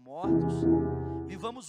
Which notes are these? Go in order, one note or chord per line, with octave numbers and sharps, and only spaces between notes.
E2 C3 E3
E2 C3 E3